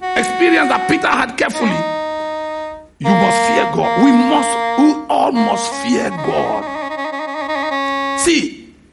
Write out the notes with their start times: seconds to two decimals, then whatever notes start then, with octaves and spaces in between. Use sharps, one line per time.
0.02 F#4
1.54 D#4
1.62 C#4
1.70 D#4
3.05 A#3
3.82 A#3
5.34 A#3
5.53 A#3
5.72 C#4
5.90 C#4
6.10 C#4
6.17 D#4
6.25 C#4
6.32 D#4
6.39 C#4
6.46 D#4
6.53 C#4
6.61 D#4
6.68 C#4
6.75 D#4
6.83 C#4
6.90 D#4
6.97 C#4
7.05 D#4
7.12 C#4
7.19 D#4
7.27 C#4
7.34 D#4
7.42 C#4
7.48 D#4
7.56 C#4
7.63 D#4
7.71 C#4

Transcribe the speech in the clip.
experience that Peter had carefully, you must fear God. We must, we all must fear God. See,